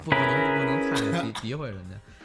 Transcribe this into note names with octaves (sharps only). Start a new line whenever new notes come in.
C#4 E4 G#4 A#4 B4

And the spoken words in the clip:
不不能不不能太诋诋毁人家。